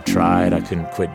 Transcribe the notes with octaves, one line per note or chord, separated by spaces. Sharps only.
F#1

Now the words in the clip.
tried. I couldn't quit